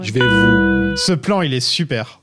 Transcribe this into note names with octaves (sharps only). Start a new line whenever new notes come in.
C2 B4